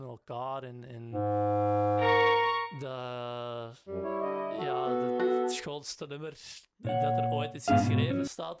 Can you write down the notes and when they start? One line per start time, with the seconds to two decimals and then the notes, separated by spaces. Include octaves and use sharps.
1.14 G#2
1.99 A#4 A#5 C#6
3.88 F#2 G3
4.04 E4 C#5
4.21 D3 E4 D#5
4.58 F#4 A4
4.86 B3
5.20 F#4 A4
6.85 A#2 C#5 F#5
7.68 G#2 B3 D4 G#4 F5
7.80 G#2 B2
8.10 F#3 C#4